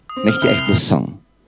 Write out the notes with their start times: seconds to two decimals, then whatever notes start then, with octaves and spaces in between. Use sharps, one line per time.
0.09 D#6
0.16 C4
0.28 F6
0.40 C2 G7
0.47 C7 F7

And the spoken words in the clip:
Möchte ich euch bloß sagen.